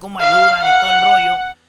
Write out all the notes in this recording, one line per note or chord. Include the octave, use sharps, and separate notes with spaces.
F5
F#5